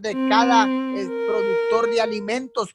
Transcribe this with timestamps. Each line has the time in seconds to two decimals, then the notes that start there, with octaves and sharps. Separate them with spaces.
0.14 C4
1.08 A#4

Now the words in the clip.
de cada eh, productor de alimentos,